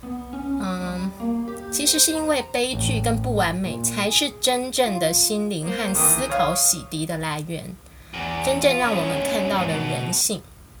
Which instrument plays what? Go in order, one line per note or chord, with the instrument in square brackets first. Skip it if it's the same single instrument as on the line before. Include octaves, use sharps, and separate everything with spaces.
[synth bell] B3
C#4
D6
G3
A#3
G4
C5
A#5
[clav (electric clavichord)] A1
A#2
G#4
F4
[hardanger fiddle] A#3 C5
[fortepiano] D#3 E3 [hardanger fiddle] D#6
[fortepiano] C#5 F5
[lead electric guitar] E2
F4
G2 C#4
G#2 E3
B2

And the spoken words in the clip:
嗯。其实是因为悲剧跟不完美，才是真正的心灵和思考洗涤的来源，真正让我们看到了人性，